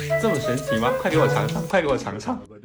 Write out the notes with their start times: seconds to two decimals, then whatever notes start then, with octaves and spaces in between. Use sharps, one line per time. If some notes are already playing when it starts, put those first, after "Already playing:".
Already playing: D3
0.10 E5
0.26 E5
0.44 D#5
0.67 C#5
0.84 B4
0.90 C5
1.14 C#3 B4
1.31 D3
1.48 E3